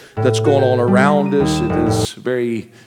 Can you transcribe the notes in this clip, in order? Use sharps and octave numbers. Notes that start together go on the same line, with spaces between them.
A2
F#4
G5
G3
A#5
D#7
D#2
E7
F1
A2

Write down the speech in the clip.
that's going on around us. It is very